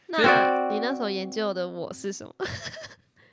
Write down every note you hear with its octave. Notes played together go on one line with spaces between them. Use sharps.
C4 F#4 D5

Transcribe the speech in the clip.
那你那时候研究的我是什么？